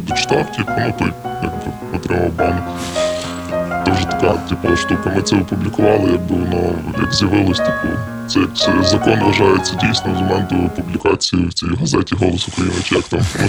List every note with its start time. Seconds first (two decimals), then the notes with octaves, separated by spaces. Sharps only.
0.11 B2 F#5
0.30 G#5
0.40 G#3
0.67 B2 F5
0.96 B2
1.24 B2 F#5
1.53 G#3
1.82 B2
2.10 B2
2.38 F2 F5
2.66 F3
2.95 F2 D#5
3.24 F2
3.51 F3 D#5
3.71 F5
3.81 F2
3.90 F#5
4.09 G#3 F5
4.37 F2
4.65 G#3 C#5
4.95 G#3
5.23 G#3
5.51 A#2
5.80 G#3 D#5
6.08 G#3
6.36 A#2
6.65 A#2
6.94 A#2 C#5
7.22 G#3
7.50 A#2 C#5
7.58 D#5
7.66 C#5
7.79 A#2
8.07 A#2
8.35 A#2
8.60 D#5
8.64 G#3 C#5
8.83 D#5
8.92 A#2
9.01 F#5
9.21 F#2 A#5
9.40 A#5
9.49 F#2
9.59 G#5
9.77 F#2 F#5
9.97 F#5
10.06 F#2
10.15 F#5
10.34 F#2
10.63 G#3